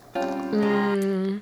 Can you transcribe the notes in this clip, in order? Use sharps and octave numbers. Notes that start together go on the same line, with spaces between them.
G3 C4 C#4 F4 G5 A5
C2 C#3 G#3 F4 A#5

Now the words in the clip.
Mm,